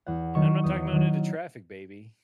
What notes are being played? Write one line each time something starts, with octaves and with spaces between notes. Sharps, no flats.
E2 F#5
D#3 F#3 C#6
E2 D#6
D#3 F#3